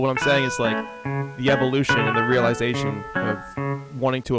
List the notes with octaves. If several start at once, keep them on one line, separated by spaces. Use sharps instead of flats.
A4
E3 B4
A3 C#4
C#3
A3 C#4
C#3 B4
A4
F#4
A4
F#3 B3
C#3
F#3 C#4
C#3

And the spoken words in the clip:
what I'm saying is like the evolution and the realization of wanting to